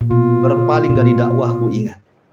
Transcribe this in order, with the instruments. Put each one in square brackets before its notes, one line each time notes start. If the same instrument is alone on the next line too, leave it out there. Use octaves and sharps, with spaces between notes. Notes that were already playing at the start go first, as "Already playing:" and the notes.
[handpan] A#2
[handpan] B2 [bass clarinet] F4
[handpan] B2
A#2